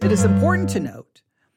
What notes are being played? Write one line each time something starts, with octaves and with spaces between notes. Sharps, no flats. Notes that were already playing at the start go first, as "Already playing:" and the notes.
G#2
F#3
G2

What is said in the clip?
It is important to note